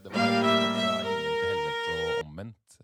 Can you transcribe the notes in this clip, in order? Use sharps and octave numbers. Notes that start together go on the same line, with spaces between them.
A2 G3 A#3 F5
E5
E5
A#4